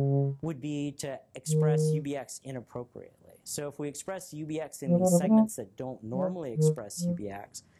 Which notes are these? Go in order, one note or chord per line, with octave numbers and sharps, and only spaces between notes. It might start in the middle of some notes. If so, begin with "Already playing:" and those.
Already playing: C#3
D#3
F3
F#3
F3
F#3
A3
F#3
D#3
F3